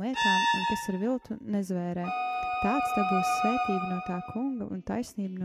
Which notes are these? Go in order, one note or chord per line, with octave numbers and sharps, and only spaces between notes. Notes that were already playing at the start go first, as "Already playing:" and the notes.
A5 A#5
F#5 D#6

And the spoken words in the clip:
lietām un kas ar viltu nezvērē, tāds tā būs svētība no tā kunga un taisnība